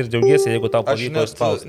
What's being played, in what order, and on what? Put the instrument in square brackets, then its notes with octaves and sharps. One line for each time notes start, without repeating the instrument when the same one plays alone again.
[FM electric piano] G4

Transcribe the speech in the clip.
ir džiaugiesi, jeigu tau Aš pavyko net, išspausti.